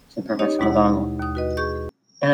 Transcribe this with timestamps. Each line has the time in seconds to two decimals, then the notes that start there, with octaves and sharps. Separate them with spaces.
0.39 D#4 G4 C#5 D#5
0.59 D#2 B2 G#3 E4 F#5
0.77 D#4
1.19 D#2 D#6
1.35 F#4 B4 D#5
1.57 G#4 C#6 G6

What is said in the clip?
said Professor McGonagall. And